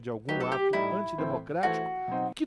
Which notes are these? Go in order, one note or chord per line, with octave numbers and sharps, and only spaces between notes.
F#3 A3 D#4 F#4 G4 B4
A4
G4
A2 G3 D#4 E4
A2 E3 A3 C4
E3 A3 E4 F#4 A4 C5
B2 F#3 C4 D#4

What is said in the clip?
de algum ato antidemocrático e que